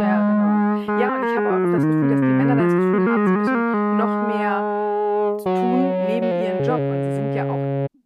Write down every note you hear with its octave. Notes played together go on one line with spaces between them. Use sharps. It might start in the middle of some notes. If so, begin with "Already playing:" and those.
Already playing: G#3
G#3
C4
A#3
G#3
F#3
F3
C#3
D#3
C#3
C3
C#3
F3
F#3
G#3
F#3
A#3
G#3
F#3
G#3
C4
A#3
G#3
F#3
F#3
F3
F#3
C#3
D#3
C#3